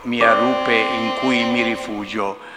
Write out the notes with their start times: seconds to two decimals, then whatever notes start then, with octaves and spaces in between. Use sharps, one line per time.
0.21 C4 D5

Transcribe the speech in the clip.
mia rupe in cui mi rifugio,